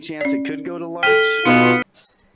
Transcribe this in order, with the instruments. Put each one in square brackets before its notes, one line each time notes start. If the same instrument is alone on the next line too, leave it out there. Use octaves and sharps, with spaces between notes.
[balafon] C#4 D5
[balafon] A4 G5 [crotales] F6 B6 D#7
[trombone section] B2 F4 [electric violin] B3 C#7 [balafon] D#4